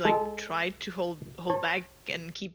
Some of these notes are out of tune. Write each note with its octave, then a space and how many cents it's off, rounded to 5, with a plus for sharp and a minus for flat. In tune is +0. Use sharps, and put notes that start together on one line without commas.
G#3 +0 A4 -25
C#5 -35 A5 +15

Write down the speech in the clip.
like tried to hold hold back and keep